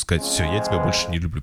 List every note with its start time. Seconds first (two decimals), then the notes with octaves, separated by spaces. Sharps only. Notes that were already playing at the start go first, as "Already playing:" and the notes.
0.17 F2 F3 G#3 C#4
0.76 B3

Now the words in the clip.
сказать, все, я тебя больше не люблю,